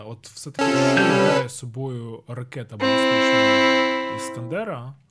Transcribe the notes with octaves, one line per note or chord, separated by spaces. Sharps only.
C3 C#4 F4 A4
G3 B4 G6
C4 E4